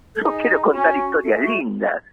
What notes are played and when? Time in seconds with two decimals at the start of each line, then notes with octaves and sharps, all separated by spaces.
0.15 A4
0.23 D#4 G#4
0.69 E4
0.73 C#4 F#4
1.23 A3 A4
1.32 G#4
1.43 F#4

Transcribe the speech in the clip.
Yo quiero contar historias lindas.